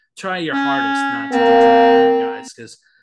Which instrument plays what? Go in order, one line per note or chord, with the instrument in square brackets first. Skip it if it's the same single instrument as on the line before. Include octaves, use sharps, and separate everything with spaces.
[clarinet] C#4
[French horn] A#3 [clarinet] C4